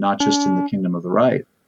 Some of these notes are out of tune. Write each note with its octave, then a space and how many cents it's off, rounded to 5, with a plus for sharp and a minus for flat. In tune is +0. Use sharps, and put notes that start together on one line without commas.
D4 -45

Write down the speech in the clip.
not just in the kingdom of the right.